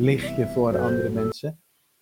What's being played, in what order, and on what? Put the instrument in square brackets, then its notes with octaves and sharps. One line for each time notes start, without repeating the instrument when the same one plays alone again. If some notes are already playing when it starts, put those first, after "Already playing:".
Already playing: [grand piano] C3 E3 G3 B3
[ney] D5
E5
[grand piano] G2 F#3 B3 F#4 A4 [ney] C5
[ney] B4
C5
A4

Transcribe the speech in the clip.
lichtje voor andere mensen.